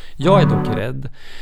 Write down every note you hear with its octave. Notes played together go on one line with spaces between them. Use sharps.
D3 F#3 B3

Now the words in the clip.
Jag är dock rädd,